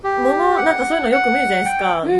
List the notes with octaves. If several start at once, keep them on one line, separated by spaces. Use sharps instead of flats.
G4
F#5
F#5
G5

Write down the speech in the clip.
物なんかそういうのよく見るじゃないですか、うん。